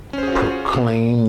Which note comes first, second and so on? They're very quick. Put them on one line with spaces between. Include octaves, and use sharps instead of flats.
C#4 C5 G#4 F#4 F4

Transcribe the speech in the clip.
proclaimed